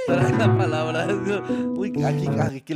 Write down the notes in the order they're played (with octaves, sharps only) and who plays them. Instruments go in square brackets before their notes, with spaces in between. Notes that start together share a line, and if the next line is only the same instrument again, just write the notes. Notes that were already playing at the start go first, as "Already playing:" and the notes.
[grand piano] C#3 [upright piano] B3
[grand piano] B2
A2
B2
[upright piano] E4
E4
B3
D3
[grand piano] A2 C#3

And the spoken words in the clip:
trae la palabra. Uy, aquí, aquí